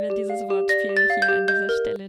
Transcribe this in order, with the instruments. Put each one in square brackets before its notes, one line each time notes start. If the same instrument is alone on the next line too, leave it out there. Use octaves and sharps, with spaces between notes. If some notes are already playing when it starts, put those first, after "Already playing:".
Already playing: [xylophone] D5
G4
F5
G4
D5 A#6
G4
A6
F5
G6
G4
D#5 G6
A#4